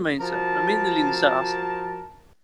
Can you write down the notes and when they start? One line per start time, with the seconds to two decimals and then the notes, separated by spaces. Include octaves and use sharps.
0.21 F3 F#4 A#4 A5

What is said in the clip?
ما ينساه؟ مين اللي نساه أصلا؟